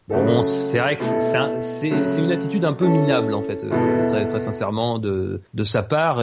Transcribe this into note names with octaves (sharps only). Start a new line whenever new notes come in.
C#3 F#3 A3 F#4 A4
B2 A3 E4 A4
C#3 F#3 A3
E3 C#4 A4
E2 B2 B3 E4 A4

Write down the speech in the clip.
Bon, c'est vrai que c'est- un- une attitude un peu minable en fait, euh, très très sincèrement de de sa part